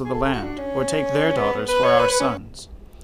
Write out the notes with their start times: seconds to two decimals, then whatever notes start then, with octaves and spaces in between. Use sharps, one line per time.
0.05 G#4
0.13 A4
0.23 A4
0.33 F#4
0.43 D4
0.59 C#4
1.37 B3
1.68 B4
1.84 C#5
1.99 B4
2.10 B4
2.20 C#4